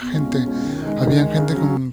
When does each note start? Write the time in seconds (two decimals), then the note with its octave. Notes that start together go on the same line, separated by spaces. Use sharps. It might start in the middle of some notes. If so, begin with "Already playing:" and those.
Already playing: B2
0.11 G#3 C#4 F4
0.28 B2
0.46 G#3 C#4 F4
0.64 D#3
0.82 G#3 D#4
1.00 D#3
1.18 G#3 D#4
1.36 C#3
1.53 F#3 C#4